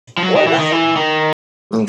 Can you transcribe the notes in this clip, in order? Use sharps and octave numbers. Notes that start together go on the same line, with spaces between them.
F3
F#3
D#3
E3
D#3
E3
D#3